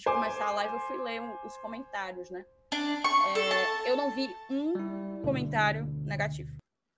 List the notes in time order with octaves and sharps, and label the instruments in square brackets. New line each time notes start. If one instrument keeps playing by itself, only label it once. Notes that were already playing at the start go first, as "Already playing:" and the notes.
[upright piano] C5 G#5 D6
[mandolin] D4
C#6
A4
A5
[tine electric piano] G3 E4
D2 B2 D3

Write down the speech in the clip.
de começar a live eu fui ler um, os comentários, né? É, eu não vi um comentário negativo.